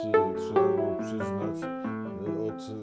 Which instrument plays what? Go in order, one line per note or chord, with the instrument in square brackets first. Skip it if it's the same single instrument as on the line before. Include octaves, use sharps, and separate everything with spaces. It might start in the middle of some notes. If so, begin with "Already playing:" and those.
Already playing: [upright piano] E4
[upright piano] F#2 [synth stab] A4
[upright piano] A3
[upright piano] F#3 [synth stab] G4
[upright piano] E4
A2
G3
E3
C4
A2
G3
E3
C4